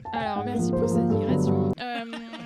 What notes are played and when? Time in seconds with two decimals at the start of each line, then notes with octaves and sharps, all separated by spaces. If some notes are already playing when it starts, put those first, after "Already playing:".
0.05 A5
0.16 G#5
0.25 G5
0.36 G#2 F#5
0.54 F3 A#3
0.73 G#2 C5
0.82 A#4
0.91 F3 A#3
1.10 G2 A4
1.28 D3 F#3 B3
1.47 G2